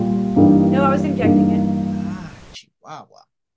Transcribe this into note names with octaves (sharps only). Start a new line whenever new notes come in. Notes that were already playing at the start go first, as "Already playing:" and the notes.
Already playing: A#2 G3 F4
G2 E3 G3 A#3 D#4
G2 E3 G3 A#3 D#4